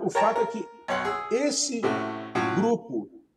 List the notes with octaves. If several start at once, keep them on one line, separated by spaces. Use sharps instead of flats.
A#4 C#5 G5 A5 A#5
A#4
B1 C#5 F#5 C6
G#4 E6
A2 C3 A3 C#4 F#4
A2 F#3 C#4 F4 F#4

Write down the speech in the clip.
o fato é que esse grupo